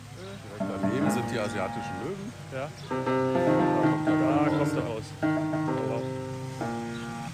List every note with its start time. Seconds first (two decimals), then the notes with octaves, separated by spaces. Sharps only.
0.60 G2
0.83 G2
1.01 G#2
1.06 A#2
2.91 C3
3.06 C3
3.35 F3
3.47 D#3
3.59 F3
3.83 D#3
4.07 D#3
4.30 D3
4.53 D3
5.22 D#3
5.37 D#3
5.53 D#3
5.68 C3
6.61 A#2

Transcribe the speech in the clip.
Direkt daneben sind die asiatischen Löwen. Ja. Da kommt er Da raus. kommt er ja. raus. Oh, wow.